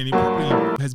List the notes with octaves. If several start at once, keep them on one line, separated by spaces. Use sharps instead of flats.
G2 F#3 A#3
A#1 A2 G3 A#3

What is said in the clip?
and it probably has